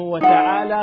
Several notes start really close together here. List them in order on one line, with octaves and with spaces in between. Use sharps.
D#4 F#5 A4 C5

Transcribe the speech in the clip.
وتعالى